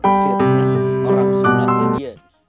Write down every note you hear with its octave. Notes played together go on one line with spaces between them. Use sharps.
G3 G5 B5
C3
C3
G3
B2 D6 F#6
C6 E6
A3